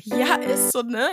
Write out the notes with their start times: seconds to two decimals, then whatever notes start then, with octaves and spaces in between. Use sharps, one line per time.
0.11 B3 D4
0.45 G3 B3